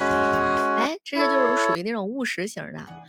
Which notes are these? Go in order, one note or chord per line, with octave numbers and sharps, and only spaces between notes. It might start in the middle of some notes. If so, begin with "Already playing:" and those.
Already playing: G#3 C#4 F#4
E4 A4 C#5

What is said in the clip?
哎，这是就是属于那种务实型的，